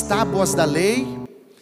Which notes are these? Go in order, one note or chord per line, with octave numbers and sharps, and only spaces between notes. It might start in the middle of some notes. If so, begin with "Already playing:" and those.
Already playing: D2 D3
C#3
G3
C#3
G4
B2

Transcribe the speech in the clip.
tábuas da lei,